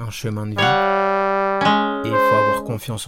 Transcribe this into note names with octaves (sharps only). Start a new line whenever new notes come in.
G3 C#5 F5 F#5
G#3 C#4
C5